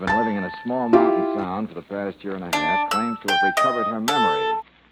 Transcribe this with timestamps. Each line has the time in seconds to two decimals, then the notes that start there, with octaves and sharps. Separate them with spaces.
0.07 A5 A6
0.93 E4 F4 G4
2.53 D4
2.91 E6
3.28 G5
3.57 D#5
4.08 A4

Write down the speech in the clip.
been living in a small mountain town for the past year and a half claims to have recovered her memory.